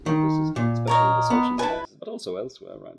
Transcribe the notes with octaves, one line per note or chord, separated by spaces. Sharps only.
D#3
A#2
A#4 C#5 D#5
B3
E4 B4 G#5 A5